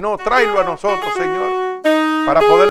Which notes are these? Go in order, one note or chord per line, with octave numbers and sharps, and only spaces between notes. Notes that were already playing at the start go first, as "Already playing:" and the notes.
F#4
G#4
F#4
F#4
G#4
F#4
D#4
G#4